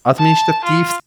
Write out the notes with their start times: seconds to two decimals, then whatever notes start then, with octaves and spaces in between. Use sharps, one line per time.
0.19 A5
0.64 F4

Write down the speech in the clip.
Administratives.